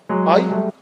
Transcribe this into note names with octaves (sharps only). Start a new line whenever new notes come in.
F#3 G#3
G3 A3